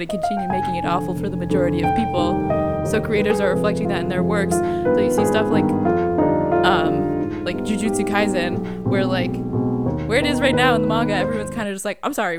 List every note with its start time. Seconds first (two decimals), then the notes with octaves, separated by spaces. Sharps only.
0.09 D#5
0.23 F5
0.37 G5
0.49 F1 G#5
0.83 F2 D3
1.16 F1
1.50 F2 D3
1.83 F1 G5
2.17 D#2 D#3 G3
2.50 F1 D#5
2.83 D#2 D#3 G3
3.17 G1 B4
3.30 G#4
3.43 B4
3.51 F2 C3 F3 G#3
3.85 G1 F4
4.17 F2 C3 F3 G#3
4.51 G#1 F4
4.84 G2 D#3 B3 B4
5.18 G#1 G#4
5.51 G2 D#3 B3
5.85 F2 F4
6.18 D3 G3 D4 D#4
6.51 F2 F4
6.85 D3 G3 D4
7.19 G#2
7.52 G3 B3 D#4
7.85 G#2 G4
8.18 G3 B3 D#4
8.52 B1
8.85 B2 G#3 C4
9.19 B1
9.53 B2 G#3 C4
9.86 D#2
10.20 D#3 B3 D#4
10.53 D#2 B4
10.87 D#3 B3 D#4
11.20 G#1 C5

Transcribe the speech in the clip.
to continue making it awful for the majority of people. So creators are reflecting that in their works. So you see stuff like, um, like Jujutsu Kaisen, where like where it is right now in the manga, everyone's kind of just like, I'm sorry,